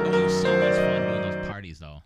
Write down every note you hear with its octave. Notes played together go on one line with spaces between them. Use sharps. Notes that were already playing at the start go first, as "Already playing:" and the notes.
Already playing: F#2 D#3 F#3 A3 A4 A#4
F#2 A#4
D#3 F#3 A3 C5
D5
F#2 D#5
D5